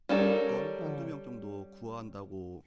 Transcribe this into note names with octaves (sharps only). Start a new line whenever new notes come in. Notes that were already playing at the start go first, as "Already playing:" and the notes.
G3 C#4 A4 A#4